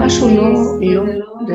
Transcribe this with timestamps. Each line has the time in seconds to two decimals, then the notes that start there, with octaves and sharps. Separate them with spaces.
0.01 E2 B2 G#3 F4
0.22 G4
0.44 G#4
0.87 G#4